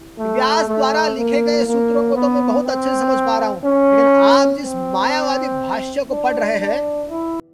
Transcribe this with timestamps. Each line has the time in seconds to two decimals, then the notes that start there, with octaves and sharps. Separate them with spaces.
0.18 A3
0.68 A3
1.18 A#3
1.67 A#3
2.15 B3
2.65 C4
3.64 C#4
4.63 C4
6.11 D4
6.60 D4
7.09 E4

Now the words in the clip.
व्यास द्वारा लिखे गए सूत्रों को तो मैं बहुत अच्छे से समझ पा रहा हूँ, लेकिन आप जिस मायावादी भाष्य को पढ़ रहे हैं,